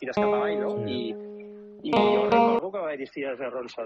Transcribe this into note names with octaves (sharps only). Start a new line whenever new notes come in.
G#3
A#3
G#3
A#3